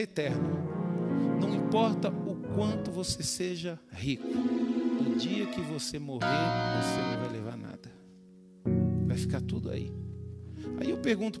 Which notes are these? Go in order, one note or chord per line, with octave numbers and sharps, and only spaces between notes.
F#2 D3 E3 F3
B2 D#3 F3 G#3 A#3
G#1 E2 G#2 C#3
A#3 C4 E4 F4 G#4 B4
D#5 E5 A5 C#6 D#6
A#1 F#3 D#4 B4 F5
F2 A#2 D3 D#3 F#3